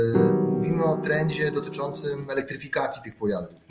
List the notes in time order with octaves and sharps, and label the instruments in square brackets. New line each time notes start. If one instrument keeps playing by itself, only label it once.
[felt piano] D#3 F#3 G3 B3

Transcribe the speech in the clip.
mówimy o trendzie dotyczącym elektryfikacji tych pojazdów.